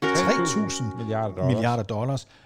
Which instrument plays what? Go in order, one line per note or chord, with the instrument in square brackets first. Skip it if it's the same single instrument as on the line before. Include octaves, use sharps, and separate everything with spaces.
[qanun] C#4 F#4 A#4